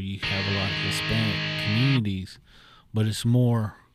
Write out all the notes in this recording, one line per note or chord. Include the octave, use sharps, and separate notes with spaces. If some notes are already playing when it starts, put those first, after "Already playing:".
D#3 G#3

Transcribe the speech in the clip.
you have a lot of hispanic communities but it's more